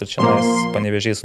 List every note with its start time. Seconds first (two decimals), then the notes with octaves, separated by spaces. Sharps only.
0.19 A#2 F3 A#3 C6
0.37 C6
0.55 C6